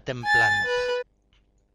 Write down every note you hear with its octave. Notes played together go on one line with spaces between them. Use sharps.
G#5 A6
B4